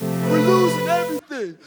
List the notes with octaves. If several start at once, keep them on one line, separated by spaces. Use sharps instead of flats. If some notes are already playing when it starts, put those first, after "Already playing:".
Already playing: C3 F3 A3
B4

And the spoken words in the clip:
We're losing everything.